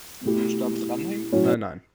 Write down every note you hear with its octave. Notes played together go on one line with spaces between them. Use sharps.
B2 A3 E4 G4
A2 F#3 C#4